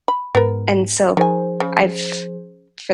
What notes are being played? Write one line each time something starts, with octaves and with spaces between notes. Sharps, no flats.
B5
G#2 B3 A#4
D#3 F3 G#4 C5 G#5
C#3